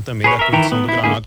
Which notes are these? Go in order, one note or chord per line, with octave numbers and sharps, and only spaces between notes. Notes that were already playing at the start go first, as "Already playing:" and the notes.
G#4 B4 C#5
A#4 E5
D#3 E3 E4 G5 A#5
B3
E4
D3 A#3 E4 G#4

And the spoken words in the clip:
também da condição do gramado,